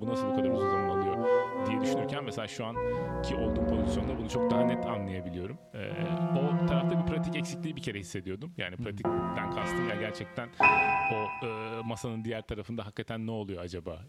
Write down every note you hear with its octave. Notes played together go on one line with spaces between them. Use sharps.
C4
A#2
G4
G4
A#2
B4
C4
C#3
A#1 B4
B1 E3 C#5
D#2
A#3 B4 A#5
F3 F#4 C5 D#5
E3 F3
F2
F3
G5 B5 D#7 E7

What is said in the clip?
bu nasıl bu kadar uzun zaman alıyor diye düşünürken mesela şu an ki olduğum pozisyonda bunu çok daha net anlayabiliyorum. E, o tarafta bir pratik eksikliği bir kere hissediyordum. Yani pratikten kastım ya gerçekten o e, masanın diğer tarafında hakikaten ne oluyor acaba?